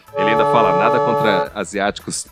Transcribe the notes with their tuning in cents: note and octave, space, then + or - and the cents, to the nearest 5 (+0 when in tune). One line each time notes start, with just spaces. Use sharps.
D3 +0 A4 -30 D5 -45